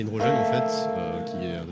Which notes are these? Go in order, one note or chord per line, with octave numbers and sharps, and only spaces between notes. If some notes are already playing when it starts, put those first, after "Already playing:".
A3 A#3 A4 E5